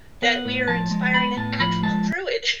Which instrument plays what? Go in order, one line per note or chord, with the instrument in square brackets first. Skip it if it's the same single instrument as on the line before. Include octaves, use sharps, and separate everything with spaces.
[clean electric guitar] B3 F#5
A2
F3 A5
G#3
B3 B5
A2 A5
F3 B5
G#3 A5